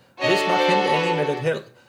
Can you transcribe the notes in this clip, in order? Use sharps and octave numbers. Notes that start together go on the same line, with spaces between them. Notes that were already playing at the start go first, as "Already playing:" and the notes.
D4 F#4 A4 C#5 D#5
C5 D5
B4 C#5